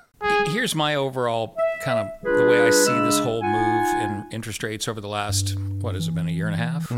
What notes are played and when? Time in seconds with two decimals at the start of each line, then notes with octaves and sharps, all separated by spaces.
0.22 G#4
1.58 E5
2.25 G3 D4 F4 G#4 B4
2.86 C#3 G#3 D4 B5 E6
3.42 D#4 F4 F#5 G#5
5.29 G2
5.99 E3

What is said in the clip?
Here's my overall kind of the way I see this whole move in interest rates over the last what has it been a year and a half? Mm-hmm.